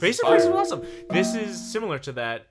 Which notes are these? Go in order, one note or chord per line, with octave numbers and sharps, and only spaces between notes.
E4 F4 A#4 E5
F#3 A#3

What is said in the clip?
Faces is. Places was awesome. This is similar to that.